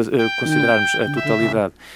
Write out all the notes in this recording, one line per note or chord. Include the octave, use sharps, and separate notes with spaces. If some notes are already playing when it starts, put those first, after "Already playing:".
G5
G5
E5